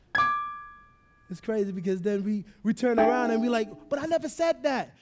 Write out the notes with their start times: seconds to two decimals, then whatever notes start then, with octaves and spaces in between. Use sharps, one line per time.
0.15 D6 G#6
2.98 D4 D#4 G#4 E5 G5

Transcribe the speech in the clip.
It's crazy because then we, we turn around and we like, but I never said that.